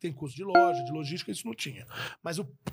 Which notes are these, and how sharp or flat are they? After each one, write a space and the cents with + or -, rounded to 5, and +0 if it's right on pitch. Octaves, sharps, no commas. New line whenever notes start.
F4 +0 F5 +0